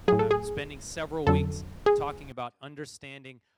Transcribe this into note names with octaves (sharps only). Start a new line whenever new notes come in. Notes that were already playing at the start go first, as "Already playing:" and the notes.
A2 F#3 G#4
A4
G#4
F2 D3 F#3 A4
G#4